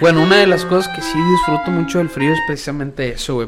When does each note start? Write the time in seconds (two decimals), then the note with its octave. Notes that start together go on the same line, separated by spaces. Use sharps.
0.17 F#4
0.53 F3
0.80 G5
1.00 E4
1.16 B5
1.43 F5
1.63 C#4
1.99 C5
2.19 A#5